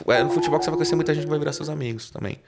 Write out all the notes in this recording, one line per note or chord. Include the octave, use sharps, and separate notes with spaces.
F4 G5
F4 F5
A5
A#4 G#5
C#5 F#5
F4
F4
A#4
C#5
D#4
B4
D#4